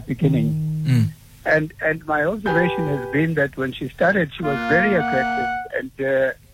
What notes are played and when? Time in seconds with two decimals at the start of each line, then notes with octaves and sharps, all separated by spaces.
0.23 D#3
2.46 G4 B4 G#5 G6
4.44 A#3 F4
4.98 F#5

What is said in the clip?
beginning. Mm. And and my observation has been that when she started, she was very aggressive, and uh,